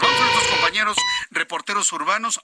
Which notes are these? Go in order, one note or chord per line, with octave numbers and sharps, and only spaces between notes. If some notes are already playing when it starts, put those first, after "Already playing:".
A#4 B4
B5